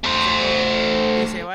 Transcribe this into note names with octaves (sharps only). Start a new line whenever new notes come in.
A3 C5